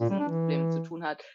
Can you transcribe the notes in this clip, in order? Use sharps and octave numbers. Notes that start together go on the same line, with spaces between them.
A#2
G3
D4
E3